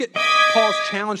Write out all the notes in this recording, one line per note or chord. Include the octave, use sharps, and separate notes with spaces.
D#5 D6 G#6 B6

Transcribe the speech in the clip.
at Paul's challenge